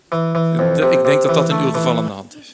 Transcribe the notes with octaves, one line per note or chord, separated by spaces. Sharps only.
E3
E3
F2
C3
C3
E3
A3
E3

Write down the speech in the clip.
Ik denk dat dat in uw geval aan de hand is.